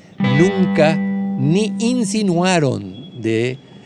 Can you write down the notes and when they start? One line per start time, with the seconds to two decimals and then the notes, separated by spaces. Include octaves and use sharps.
0.20 G3 B4